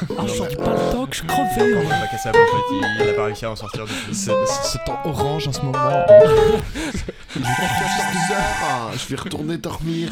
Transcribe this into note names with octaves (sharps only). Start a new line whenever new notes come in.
B4
F1
F#4
G#4
G5
A#4
B4
G#5
G#4
C5
C#4
E4
C#4
G#4
B3
D4
F3
G#3
A4
G#4
F#5 G5 A5 B5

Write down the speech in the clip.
Ah, j'aurais pas le temps que je Il est crevais. encore dans le bac à sable en fait, il, il a pas réussi à en sortir c'est Ce temps orange en ce moment. Il est Oh, 14 heures, je vais retourner dormir.